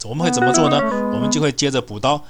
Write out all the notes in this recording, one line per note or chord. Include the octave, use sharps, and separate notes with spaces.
B3
F#4
B3 E4
B3 D#4
A3 C#4
G#3 B3
G#3